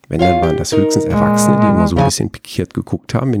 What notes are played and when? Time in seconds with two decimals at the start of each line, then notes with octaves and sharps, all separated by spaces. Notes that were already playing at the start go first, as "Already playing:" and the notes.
0.19 F4 C#5 F5
0.43 G4
0.72 D#4 A#4
1.10 A#2 G#3
1.97 C#3 F3 D#5 G#5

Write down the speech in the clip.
Wenn, dann waren das höchstens Erwachsene, die immer so ein bisschen pikiert geguckt haben, wenn